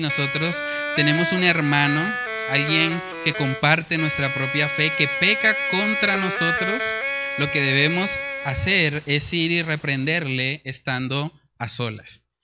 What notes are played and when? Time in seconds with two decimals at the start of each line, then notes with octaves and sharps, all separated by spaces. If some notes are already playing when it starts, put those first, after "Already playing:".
0.09 C#4
0.53 D4
0.96 E4
1.17 E4
1.39 C#4
1.60 B3
1.83 B3
2.26 A3
2.69 G3
2.90 F#3
3.12 E3
3.34 A3
3.99 C#4
6.15 G3
6.36 B3
6.57 A3
6.79 A3
7.01 C#4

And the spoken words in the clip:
nosotros tenemos un hermano, alguien que comparte nuestra propia fe, que peca contra nosotros, lo que debemos hacer es ir y reprenderle estando a solas.